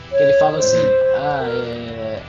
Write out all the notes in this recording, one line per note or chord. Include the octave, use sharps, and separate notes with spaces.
C#5
C5
A#4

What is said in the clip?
que ele fala assim, uhum. ah, é...